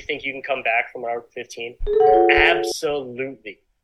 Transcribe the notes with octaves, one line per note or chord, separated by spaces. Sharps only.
G#4
A4
F#5
C#5
F4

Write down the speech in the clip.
think you can come back from Article 15? Absolutely,